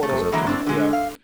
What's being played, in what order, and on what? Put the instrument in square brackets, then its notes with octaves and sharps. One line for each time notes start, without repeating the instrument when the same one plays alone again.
[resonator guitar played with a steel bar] A3
D3 E3 F#3 G#3 A#3
A2 C4 D4
D3 G#3
F5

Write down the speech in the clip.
oro- között van. Ja.